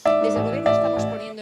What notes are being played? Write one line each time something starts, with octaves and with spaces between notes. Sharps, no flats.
G#2 D5 E5
G#2
A1
E3
A1 D5 E5
E3
A1